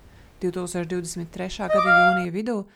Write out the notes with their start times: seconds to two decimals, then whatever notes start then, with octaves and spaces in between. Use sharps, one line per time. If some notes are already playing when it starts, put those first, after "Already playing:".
1.69 D#5
1.78 D6
1.86 F5